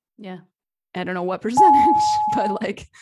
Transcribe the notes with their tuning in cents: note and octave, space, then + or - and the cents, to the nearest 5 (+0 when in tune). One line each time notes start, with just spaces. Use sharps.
G#5 +35